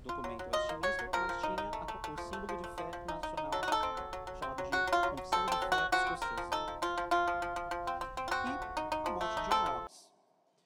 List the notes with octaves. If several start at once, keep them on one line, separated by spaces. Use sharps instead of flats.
F4
F#3
F#3
F4 D#5
A#3
F#3 C#5
F#3
F3 A#4
F3
D#4
D#4
A3
A3
A3
F3
A3
F3
A3
F3
F3
D#4
D#4
D#4
F#3 A4
F#4
D#4 A4
C4
F#3
F#3
F#3
C4
F#3
F#3 F#4
F#3
F4
F#3
F#3
C4 A4
C4 A4
F#3
F#4
F#3
F3 F#4
C4
C4 A#4
F3
D#4 A4
F3
F3 F4
F3
F3 F4
F3
F3
F3
F3
C4
C4
C4
F4
C4 F#4
F3
A3
D#4
D#4
F3
A3
D#4
C4 A4
F3